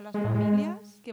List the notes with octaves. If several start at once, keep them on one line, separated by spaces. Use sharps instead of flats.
G#3
A2
G#3